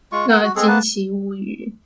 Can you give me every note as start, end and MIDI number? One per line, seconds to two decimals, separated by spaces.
0.12 0.26 56
0.12 0.26 65
0.12 0.26 85
0.29 0.40 70
0.29 0.40 78
0.43 0.52 66
0.56 0.67 56
0.56 0.67 60
0.56 0.67 68
0.56 0.67 69
0.67 0.79 58
0.67 0.79 59
0.67 0.79 71
0.67 0.79 81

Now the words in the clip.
那《惊奇物语》。